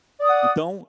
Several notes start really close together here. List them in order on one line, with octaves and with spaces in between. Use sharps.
D5 D#6 F#5